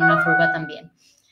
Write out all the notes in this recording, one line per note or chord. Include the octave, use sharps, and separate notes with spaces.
F#5
D#5
F5
F#5